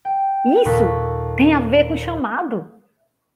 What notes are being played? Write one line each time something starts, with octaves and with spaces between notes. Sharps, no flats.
G5
D#2 A#2 A4 C#6 F#6 B6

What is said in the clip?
Isso tem a ver com o chamado.